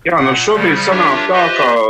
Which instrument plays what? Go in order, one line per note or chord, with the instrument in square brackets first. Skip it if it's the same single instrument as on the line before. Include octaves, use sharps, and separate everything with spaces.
[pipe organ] A#2 F#5
C#3 F3 G3
D4 F4 G4 A#4 C#5 E5
F4 G4 B4 C5 D#5 E5